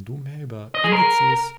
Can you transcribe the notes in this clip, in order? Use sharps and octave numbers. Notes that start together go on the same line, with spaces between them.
D#5
G#4
A#4